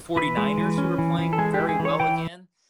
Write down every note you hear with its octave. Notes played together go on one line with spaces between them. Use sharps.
E3 B4
G#3
E3
C#4
E3
E3
A4
G#3 G#4
E3 G4
G#4
E3
C#5
E3 G5